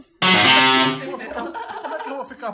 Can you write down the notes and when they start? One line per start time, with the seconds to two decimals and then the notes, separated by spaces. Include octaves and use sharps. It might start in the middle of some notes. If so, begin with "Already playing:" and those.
0.23 F#3
0.34 G#2
0.45 C3